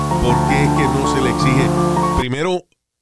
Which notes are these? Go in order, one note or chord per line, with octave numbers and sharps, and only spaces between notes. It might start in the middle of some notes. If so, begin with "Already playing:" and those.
Already playing: D2 C#6
F3 A#5
D2 A5
A5
F3 G5
D3 A5
C#6
D2 A#5
D3 C#6
F3 D6
D2 D6
F3
F3 D6
F3 A#5
C#6